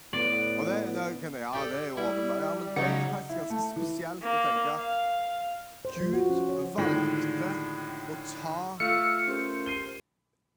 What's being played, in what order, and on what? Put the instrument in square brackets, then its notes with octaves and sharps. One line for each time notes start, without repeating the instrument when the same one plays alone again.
[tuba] A2 [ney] B3 [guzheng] D5
[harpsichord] D4 G4 A4
[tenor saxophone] G3 [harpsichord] E4
[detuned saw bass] C#3 [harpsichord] F#3 D#4 D5 [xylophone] F#5
[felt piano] E4
A3
E3
[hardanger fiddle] A#3
F5
[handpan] C5
F3
F#4
C#4
C#5
[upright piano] A2 D3 D#3 F3 G#3
[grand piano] A3 F4 [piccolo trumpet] E6 [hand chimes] F6 B6 [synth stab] C#7
[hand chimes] C#4 G4 A#4 [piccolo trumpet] C5
[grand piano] C7 D#7 G7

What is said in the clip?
Og det, det, ja, det er jo åpenbart. Ja, men det er faktisk ganske spesielt å tenke. Gud valgte å ta